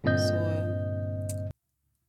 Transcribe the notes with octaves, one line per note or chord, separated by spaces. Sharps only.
G2 A#2 D3 C4 D#5 G6